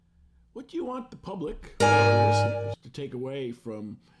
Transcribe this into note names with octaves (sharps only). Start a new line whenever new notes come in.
G#2 A#4 D5 G#5